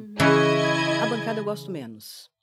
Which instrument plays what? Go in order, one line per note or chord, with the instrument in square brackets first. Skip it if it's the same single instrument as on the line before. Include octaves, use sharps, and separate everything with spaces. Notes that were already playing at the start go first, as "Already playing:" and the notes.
[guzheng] C#3 E3 C#4 [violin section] E4 D#5 G#6